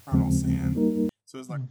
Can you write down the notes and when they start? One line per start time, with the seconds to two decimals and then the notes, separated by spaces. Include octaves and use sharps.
0.12 D#2 C#3 F3 G#3 C4
0.75 G3 A#3 D#4 A#4